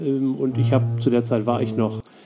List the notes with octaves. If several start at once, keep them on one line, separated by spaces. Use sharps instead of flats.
A#2
A2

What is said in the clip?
Ähm, und ich habe zu der Zeit war ich noch